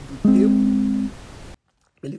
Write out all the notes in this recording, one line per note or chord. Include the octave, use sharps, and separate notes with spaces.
G#3 C4